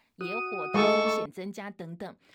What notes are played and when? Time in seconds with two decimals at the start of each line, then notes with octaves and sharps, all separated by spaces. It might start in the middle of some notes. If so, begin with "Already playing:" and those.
0.21 F#4 D#6
0.74 G#3 A3 A4 C#6